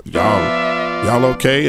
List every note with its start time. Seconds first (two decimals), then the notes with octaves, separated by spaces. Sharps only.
0.15 F3 B3 F4 D5 E5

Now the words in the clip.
y'all, y'all okay?